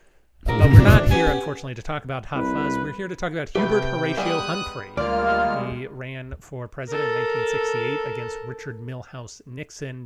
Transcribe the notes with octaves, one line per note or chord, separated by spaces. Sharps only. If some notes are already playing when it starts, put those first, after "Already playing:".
A#1 A#4
D2 A2 D4
B3 C#4 G4 G#5
C2 B4
C3 A3 B3 G4 B4 G5 B5
G3 G#3 B3 D#6 F#6
D2 G3 G#3 A#3 F4 D5 F6
A4 A#4